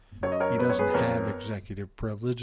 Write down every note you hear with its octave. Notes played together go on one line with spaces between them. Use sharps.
F#2 C#5
D#5
A#4 C#5
B3 B4
C#5
G#4 B4
B4
F2 A#4 C#5